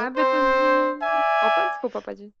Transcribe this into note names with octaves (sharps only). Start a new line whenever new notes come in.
C4 C5
D5 E5 G#5